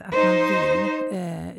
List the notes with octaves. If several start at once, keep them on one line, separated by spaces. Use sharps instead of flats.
D#4 C5